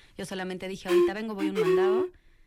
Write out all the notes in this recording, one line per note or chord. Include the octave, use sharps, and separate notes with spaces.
F4
D#4
A4
F#4